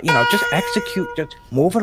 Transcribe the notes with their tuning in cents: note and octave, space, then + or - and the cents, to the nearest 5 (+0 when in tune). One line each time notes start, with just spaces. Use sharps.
A#4 +45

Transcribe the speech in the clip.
you know, just execute, just move it